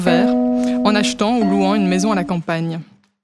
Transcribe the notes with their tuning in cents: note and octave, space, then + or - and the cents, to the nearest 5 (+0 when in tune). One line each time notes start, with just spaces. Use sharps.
B3 +0 D#5 +25
C#4 +45 F5 -20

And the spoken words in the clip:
vert en achetant ou louant une maison à la campagne.